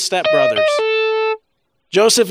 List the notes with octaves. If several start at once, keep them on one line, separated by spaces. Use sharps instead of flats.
D#5
D#5
D5
A4